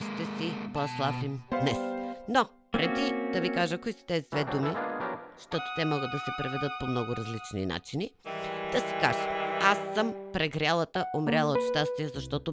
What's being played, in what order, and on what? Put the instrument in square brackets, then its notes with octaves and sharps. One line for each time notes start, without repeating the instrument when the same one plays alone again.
[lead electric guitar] G#3 A#3
B2 A5
[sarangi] G3 [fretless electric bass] B3 [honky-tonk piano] C5 F5
[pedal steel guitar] A#3 C4 C#4 F#4
[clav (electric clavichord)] E3 F#3 A#4
G#2 F#3 C4 D4
E3 E4 A4
G#3 A#3 B3 D4 F4 G#4
F3 F#3 B3 D4 G4 A#4
[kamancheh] F#5 D#6
[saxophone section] G#2 D#3 E3 [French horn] G3 [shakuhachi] G5
[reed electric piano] F#5
A#3
B4
C2